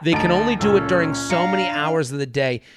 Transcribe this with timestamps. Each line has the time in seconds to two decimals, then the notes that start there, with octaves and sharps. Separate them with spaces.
0.13 D2 D#4 D#5 A5 A#5 D7
0.60 C#2 A#2 C#4 A4
1.30 D4 F5 A#5 C#7